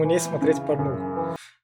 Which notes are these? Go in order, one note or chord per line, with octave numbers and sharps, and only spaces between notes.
E3
C#3
F#2
E3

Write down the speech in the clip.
у ней смотреть порнуху.